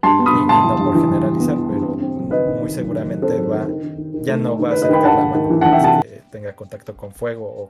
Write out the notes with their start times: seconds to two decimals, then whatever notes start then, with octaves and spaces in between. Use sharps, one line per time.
0.03 G2 A5 C6
0.19 B3
0.26 B5 D#6
0.34 G2
0.49 G2 A5 C6
0.64 E3
0.79 G2
0.94 E3
1.10 G2
1.25 G2
1.40 B3
1.55 E3
1.71 G2
1.86 C4
2.01 C4
2.16 F#3
2.31 D#3 B4 D#5
2.46 D#3
2.62 D#3
2.77 F#3
2.92 D#3
3.07 F#3
3.22 C4 A4 C5
3.37 F#3
3.53 D#3
3.68 D#3
3.83 D#3
3.98 D#3
4.14 D#3
4.28 A3
4.44 D#4
4.59 D#3
4.70 B4
4.75 D#4
4.82 B4 D#5
4.89 D#3 G5 B5
5.05 D#3 F#5 A5
5.19 D#3
5.35 D#3
5.50 E3
5.61 E3 F#5 A5
5.72 E5 G5
5.80 C3 F#5 A5